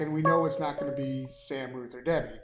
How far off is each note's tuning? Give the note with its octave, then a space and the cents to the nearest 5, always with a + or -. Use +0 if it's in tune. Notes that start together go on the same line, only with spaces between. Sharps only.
C#5 -25
C#5 +30